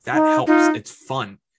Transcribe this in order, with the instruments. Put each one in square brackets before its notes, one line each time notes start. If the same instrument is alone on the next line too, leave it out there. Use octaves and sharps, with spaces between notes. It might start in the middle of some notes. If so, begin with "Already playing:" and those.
[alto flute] D#4
[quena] D#4 [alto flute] F4